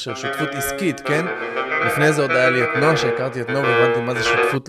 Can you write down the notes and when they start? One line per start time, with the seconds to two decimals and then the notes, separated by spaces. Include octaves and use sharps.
0.08 C3
0.23 C#3
0.38 C#3
0.53 C#3
1.05 C3
1.12 B2
1.26 A2
1.41 A#2
1.56 C3
1.71 D#3
1.80 E3
1.85 F3
2.00 F3
2.29 E3
2.45 E3
2.60 D#3
2.74 A2
2.82 B2
2.89 A#2
3.48 A2
3.63 A#2
4.15 A2
4.25 A#2
4.36 B2